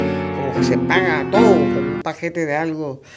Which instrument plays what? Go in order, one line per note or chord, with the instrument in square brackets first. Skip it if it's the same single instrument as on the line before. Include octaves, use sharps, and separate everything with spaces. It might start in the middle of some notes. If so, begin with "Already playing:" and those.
Already playing: [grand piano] F#2 D3 F#3 A#3 C#4 A4
E2 C3 F3
F#4
E2 B2 G3 F4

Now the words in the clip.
Como que se paga a todo con un paquete de algo